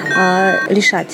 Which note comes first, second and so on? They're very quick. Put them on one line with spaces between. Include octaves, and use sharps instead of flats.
A#6 G6 C#6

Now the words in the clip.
э, решать.